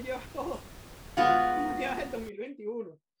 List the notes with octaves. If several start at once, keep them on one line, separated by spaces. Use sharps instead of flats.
G#3 B3 F4 F#4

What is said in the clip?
llevas todo? ¿Cómo llevas el 2021?